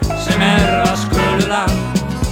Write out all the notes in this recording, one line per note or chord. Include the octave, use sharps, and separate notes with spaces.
E5
F3 G#3 A3 G#4
F5
G#2
A4 D5 A5 B5